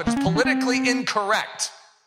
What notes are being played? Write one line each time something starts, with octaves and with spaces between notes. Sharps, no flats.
A#3
C#4
E3
D4
C4